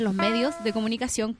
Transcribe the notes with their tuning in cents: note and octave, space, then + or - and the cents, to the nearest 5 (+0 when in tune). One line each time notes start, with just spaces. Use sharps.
E4 +35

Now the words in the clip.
los medios de comunicación